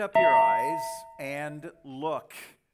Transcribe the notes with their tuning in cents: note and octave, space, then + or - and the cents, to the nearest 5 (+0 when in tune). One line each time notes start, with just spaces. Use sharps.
E5 +0 A#5 -30